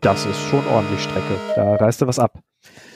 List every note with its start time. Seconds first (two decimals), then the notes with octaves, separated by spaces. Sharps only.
0.02 D3 G#3 A#4 E5 D#6
1.48 D#5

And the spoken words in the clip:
das ist schon ordentlich Strecke. Da reißt du was ab.